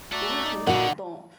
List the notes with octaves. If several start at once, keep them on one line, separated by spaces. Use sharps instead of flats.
F#4 A4 D5 E5 A#5
D#4 D5
A#2 D3 F#4 F#5